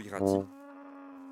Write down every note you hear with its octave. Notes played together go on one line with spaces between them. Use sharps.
G2